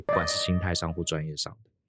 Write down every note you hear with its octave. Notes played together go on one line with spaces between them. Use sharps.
D5
D#5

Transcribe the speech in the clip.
不管是心态上或专业上的。